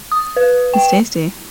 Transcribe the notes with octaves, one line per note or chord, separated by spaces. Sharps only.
D#6
B4
G5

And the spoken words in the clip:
It's tasty.